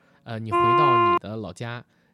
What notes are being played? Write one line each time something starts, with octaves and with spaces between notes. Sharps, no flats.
F4